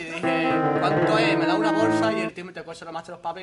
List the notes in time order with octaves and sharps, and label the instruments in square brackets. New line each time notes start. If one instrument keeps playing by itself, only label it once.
[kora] E3 [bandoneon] C4
[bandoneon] C4
[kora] D#3
[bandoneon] D3
[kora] D#3
[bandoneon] D3
[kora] D#3
F3
[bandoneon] D3 [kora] E3
[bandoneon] D#4
D#4
D#4
A2
A3